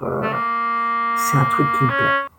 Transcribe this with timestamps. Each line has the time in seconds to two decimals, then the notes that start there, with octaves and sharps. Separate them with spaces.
0.22 A3
0.32 A#3
1.90 C#4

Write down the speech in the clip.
euh, c'est un truc qui me plaît.